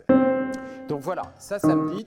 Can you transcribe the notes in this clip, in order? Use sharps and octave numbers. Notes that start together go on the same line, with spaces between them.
C4
D#3